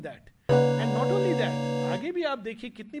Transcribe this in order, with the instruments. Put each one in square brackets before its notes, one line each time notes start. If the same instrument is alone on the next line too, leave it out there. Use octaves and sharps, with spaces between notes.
[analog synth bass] C#3 [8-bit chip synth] A#3 D#4 C#5 [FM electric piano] B4 D5 F#5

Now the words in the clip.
that and not only that आगे भी आप देखिए कितनी